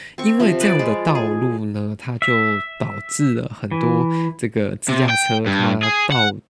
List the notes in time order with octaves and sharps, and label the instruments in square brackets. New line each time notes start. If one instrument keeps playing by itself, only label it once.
[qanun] C4 C#6
C3 F3
B4 C5 D5
G#3 F4
G#4
[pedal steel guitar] E5
E3
[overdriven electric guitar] C3
G5
G2
G#4
F#5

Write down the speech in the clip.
因为这样的道路呢，它就导致了很多这个自驾车它到。